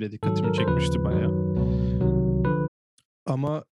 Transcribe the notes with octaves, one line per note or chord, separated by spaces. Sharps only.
G#2 D#3 F#3 A4
A#4
C5
D#2 C#3 F3 B4
F#2 D#3 F#3
C#2 B2 F#3
C2 C3 D#3 F#3
D3 F3 B4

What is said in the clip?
de dikkatimi çekmişti bayağı. Ama